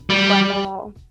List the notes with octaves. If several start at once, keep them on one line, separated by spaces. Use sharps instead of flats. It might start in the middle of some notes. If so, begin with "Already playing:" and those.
G3